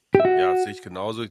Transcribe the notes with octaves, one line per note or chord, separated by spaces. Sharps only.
G4
E5
F#4